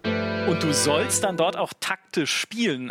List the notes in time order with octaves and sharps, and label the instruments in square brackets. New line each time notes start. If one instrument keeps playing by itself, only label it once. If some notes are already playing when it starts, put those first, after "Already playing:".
[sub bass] G2 [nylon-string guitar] F3 A3 [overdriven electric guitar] G3 [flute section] B4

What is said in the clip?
Und du sollst dann dort auch taktisch spielen.